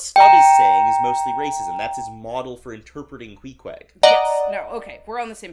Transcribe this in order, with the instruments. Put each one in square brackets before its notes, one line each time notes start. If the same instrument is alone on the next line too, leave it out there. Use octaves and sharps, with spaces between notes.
[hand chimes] G5 A#5
[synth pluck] D5 D#5 F#5 A#5